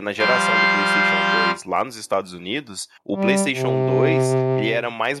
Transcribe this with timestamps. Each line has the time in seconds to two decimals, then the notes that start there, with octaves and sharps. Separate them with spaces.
0.19 F3 G3 C5 F5 C6
3.12 G3
3.50 C3